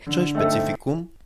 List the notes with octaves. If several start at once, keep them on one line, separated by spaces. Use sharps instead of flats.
D3
A3 C4 D#4 A4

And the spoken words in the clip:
Čo je špecifikum?